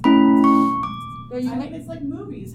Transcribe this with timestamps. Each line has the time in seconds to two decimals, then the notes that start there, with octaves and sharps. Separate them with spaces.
0.04 A3 C#4 E4 B5
0.44 C#6
0.83 D6